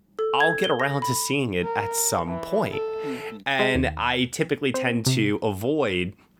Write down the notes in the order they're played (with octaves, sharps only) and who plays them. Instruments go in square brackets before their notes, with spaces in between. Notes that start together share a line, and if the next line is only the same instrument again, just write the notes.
[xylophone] A4
G#6
G7
A#6
B5
[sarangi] A#4
E3
A4
[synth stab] G#3
D#2
C4
C3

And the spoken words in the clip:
I'll get around to seeing it at some point. And I typically tend to avoid